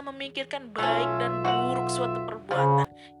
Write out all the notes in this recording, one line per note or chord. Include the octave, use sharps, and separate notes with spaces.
B1 A3 C#4 F4 E5
F#4 F#5
C#3 F3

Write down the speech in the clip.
memikirkan baik dan buruk suatu perbuatan.